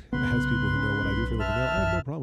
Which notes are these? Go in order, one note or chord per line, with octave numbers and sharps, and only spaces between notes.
B1 C#3 B3 B4 C6
C#4
B1
E5 A5 F6
A#1 F#2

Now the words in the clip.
as people who know what I do for a living know, I have no problem